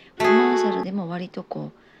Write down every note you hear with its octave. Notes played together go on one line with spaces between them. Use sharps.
A3 F#4 G#4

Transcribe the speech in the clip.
コマーシャルでも割とこう